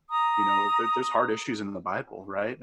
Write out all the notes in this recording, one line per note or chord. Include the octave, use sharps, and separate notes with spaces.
A#5 D#6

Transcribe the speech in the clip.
you know, there, there's hard issues in the Bible, right?